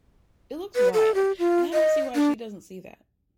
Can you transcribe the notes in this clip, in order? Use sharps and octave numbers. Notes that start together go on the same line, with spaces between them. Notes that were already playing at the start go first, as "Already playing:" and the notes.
B4
A4
G4
F4
D#5
D4